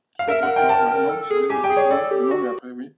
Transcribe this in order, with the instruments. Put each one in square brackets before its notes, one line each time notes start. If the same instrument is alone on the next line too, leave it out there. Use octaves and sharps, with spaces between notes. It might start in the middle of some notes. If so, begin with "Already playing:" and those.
[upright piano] F5
[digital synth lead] A#4 [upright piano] E5
[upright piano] F#5
G5
A5
[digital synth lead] A4
G#4
[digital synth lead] G4 [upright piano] G#5
[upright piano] G5
[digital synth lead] G#4
[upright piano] C#5
[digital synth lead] A4 [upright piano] D5
[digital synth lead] G4
F#4